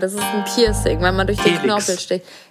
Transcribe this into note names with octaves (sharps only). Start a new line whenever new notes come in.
G3 A#3
G#1
G3 F4